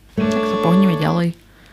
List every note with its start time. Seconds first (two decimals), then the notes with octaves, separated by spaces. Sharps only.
0.17 A3 D4 C#5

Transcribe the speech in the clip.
tak sa pohneme ďalej.